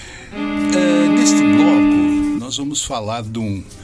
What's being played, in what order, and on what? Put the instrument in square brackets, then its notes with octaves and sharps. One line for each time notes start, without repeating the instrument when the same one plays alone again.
[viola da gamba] G#3 D4